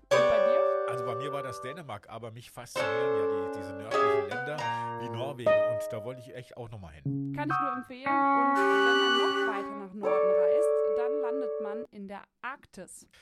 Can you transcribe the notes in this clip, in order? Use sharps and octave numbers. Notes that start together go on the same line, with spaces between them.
B3 D4 G4 C#5
C#4 D4 A4 C5
C#4 G4 G#4 E5
B3
A#2 A#5
D#5
C#3
F#5 C#6 D#6 E6 G6
C#4
G4 F#6
A4 C#5 D5